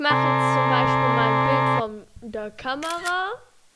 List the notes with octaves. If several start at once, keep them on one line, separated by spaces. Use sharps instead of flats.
C3 A4 C5 D5 G#5 A#5